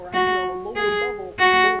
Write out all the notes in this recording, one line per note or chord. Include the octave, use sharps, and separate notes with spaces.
F#4
G#4
F#4